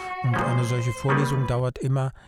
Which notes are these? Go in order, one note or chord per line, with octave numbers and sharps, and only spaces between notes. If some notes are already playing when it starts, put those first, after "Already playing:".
Already playing: F#4
A#2 F3 G#3 C#4 C5
D#3 G3 A#3 C#4 B4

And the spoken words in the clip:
Und eine solche Vorlesung dauert immer